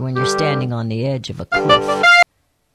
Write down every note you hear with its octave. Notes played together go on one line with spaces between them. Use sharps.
G2 D3 G3 G4
G2 D3 G3 F5
D5
D5
F5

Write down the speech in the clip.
when you're standing on the edge of a cliff.